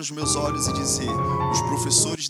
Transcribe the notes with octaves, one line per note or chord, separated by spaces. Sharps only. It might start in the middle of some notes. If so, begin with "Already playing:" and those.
E1 D#2 D#3 G3 D6
D6
G#1 F#2 D#3 G#3 D6
F1 F2 C#3 C#6
C#6
B5
A5
A#1 A#2 F#3 A#5
D#3 G#3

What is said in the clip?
os meus olhos e dizer: os professores